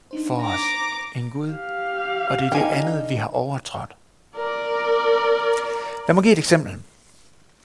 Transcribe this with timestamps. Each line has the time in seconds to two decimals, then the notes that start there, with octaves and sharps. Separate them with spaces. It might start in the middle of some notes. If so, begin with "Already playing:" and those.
0.11 D4 D#4 C5
0.40 A#5 D6
1.48 G4 F5
2.52 D3 D#4 G5 G#5
4.36 A#4 D5